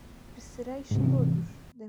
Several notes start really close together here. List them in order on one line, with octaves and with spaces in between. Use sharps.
G#2 C3 C#4 E3